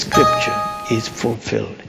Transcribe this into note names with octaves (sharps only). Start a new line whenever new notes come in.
D#5 G#5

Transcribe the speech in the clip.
scripture is fulfilled